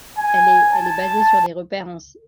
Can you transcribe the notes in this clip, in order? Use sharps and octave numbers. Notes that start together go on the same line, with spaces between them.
G#5
A5